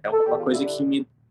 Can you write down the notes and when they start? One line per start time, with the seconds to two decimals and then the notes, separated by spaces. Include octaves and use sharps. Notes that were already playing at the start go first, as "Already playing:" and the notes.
0.12 A4
0.26 E2 G4
0.40 F4
0.53 D3 E4
0.56 G3
0.66 D4